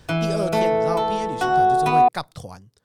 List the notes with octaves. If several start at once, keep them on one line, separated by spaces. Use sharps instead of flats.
E3
A3
A4
F#4
B3